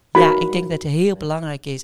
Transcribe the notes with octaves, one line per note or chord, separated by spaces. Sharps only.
D#4 F#4 A#4 B5